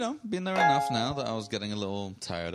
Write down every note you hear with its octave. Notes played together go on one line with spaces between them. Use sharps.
C#3 F5 G#5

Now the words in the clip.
know, been there enough now that I was getting a little tired